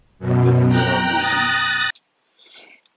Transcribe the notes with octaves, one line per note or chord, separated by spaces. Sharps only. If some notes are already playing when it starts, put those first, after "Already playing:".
F#2 B2
G5 A#5 F#6
D#6 F#6 A6 A#6